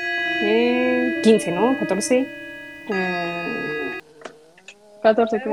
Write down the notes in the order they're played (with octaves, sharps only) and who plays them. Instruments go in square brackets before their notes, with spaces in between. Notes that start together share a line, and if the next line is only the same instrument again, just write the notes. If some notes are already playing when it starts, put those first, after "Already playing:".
Already playing: [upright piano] F4 [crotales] G#6 B6 D#7 F#7
[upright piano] F4
E4
F4
E4
D4
D4
D#4
D#4
[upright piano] F4 [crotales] D#6 G#6 B6 D#7
[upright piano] F4
F#4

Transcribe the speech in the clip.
15, ¿no? 14. 14, creo.